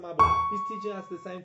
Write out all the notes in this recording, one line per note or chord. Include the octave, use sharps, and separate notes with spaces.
C#6